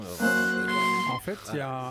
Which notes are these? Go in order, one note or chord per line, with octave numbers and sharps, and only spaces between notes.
F#3 A#3 C#4 C5 F#6
C6